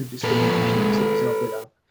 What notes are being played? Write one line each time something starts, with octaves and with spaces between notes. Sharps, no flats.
A#2 A4 B4
F3
A#2
G#3